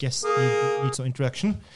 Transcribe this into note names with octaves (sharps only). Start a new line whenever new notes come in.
A#3 G#4 D#6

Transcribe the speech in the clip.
Guest Need, Needs an Introduction.